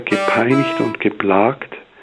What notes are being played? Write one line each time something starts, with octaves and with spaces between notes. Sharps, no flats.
G3
E4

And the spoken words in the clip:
gepeinigt und geplagt,